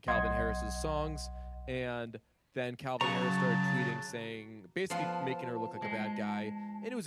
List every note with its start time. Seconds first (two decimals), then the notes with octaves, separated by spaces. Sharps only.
0.08 B1 D#5 F#5 C6 G#6
3.01 C#3 F#3 F#4 A5 A#5 C#6
4.90 F3 B3 F4 A5
5.82 G#3